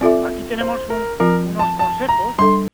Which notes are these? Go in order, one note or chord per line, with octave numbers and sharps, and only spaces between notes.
C4 F4 A4 D5 E5
C5
A#4
F3 C4 F4 A#4
A5
A5
A#5
G3 D4 A4 C6